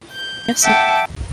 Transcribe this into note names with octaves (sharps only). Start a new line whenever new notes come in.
G6
E5 F#5 G5 A5 D6